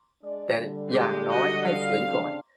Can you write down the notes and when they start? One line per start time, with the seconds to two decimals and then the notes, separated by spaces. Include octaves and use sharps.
0.22 G#3 D4 D5
0.54 D3 G3
0.89 G#3 G4
1.30 F#4 D#5
1.66 F5
2.04 C#3 C4 D4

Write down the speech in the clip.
แต่อย่างน้อยให้ฝืนก่อน